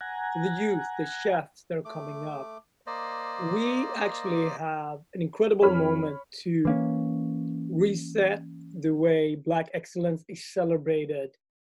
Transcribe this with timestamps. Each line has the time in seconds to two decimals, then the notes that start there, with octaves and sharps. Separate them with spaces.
0.01 F#5 G#5 A#5
1.85 A3 D6
2.87 A#3 C5 D5 D#5
5.62 F2 C#5 B5 F6
6.65 E3 A#3 C#4